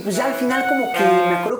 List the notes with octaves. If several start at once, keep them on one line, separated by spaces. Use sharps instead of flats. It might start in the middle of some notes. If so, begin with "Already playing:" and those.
E3
F#5
F3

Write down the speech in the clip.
pues ya al final como que me acuerdo